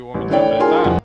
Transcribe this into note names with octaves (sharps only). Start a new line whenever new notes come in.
A1
A3 D4 E4 C#5 D5 G5
F4 F#4 G#4 A#4 G#5 C6
F2 F3 F#5